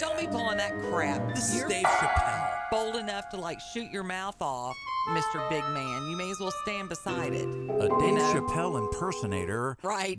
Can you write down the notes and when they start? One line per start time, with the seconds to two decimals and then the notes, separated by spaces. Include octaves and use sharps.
0.07 D#5
0.21 G2
0.38 A#6
0.50 D#5
0.70 G#2
0.84 B4
0.96 G2
1.15 A#2
1.29 A6
1.52 F4
1.84 F5 F#5 G#5 C#6 D6 B6
4.70 C#6
4.87 C6
5.07 A4
5.38 D#5
5.61 E6
5.87 D#6
6.46 D5
7.08 C3 F4 B4 E7
7.68 G#4 E5 G5
7.89 B3 G#4 G5 C6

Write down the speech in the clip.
Don't be pulling that crap. This You're is Dave Chappelle. bold enough to like shoot your mouth off, Mister Big Man. You may as well stand beside it. A Dave You know? Chappelle impersonator Right.